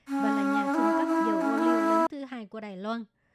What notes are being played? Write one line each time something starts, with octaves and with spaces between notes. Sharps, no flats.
C#4
E4
E4
C#4
E4